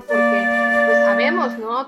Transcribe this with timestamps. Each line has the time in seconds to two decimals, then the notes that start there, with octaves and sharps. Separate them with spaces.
0.09 A#3 D5